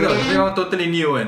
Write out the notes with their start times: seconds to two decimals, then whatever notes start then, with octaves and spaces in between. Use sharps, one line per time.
0.09 G#3
0.19 C4
0.29 C#4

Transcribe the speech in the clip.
betul. Dia memang totally new kan.